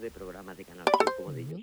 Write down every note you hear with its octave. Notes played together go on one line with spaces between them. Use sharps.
D5
B5
A4
C5